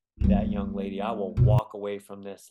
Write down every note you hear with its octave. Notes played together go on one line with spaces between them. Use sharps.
G3 A3
G2 B2